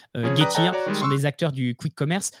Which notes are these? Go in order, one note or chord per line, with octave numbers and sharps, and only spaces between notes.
C#3 F3 C#4 G#4 C#5
B4 D5 G5 A#5 D#6 F#6
A4 C#5 D#5 G5 A5 A#5
F#4 C#5 D5 A#5
D#3 G3 G#3
C6 C#6 E6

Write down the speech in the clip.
euh, Getir, sont des acteurs du quick commerce.